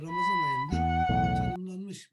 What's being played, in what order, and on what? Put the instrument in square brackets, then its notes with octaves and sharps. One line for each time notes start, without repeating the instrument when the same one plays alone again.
[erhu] B5
[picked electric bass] E2 [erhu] F#5
[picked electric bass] B1 E2 A2